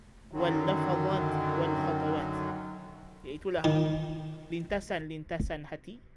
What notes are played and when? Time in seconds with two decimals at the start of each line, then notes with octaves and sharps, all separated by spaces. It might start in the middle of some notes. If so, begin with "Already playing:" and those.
0.32 F#2 D3 D#3 F#3
3.64 D#3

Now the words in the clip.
wal lafazat wal khatawat iaitulah lintasan-lintasan hati